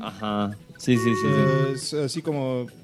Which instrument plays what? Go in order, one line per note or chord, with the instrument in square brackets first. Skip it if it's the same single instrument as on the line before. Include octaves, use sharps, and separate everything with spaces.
[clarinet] F#4
[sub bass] D3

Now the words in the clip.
Ajá. Sí, sí, sí. sí. Es así como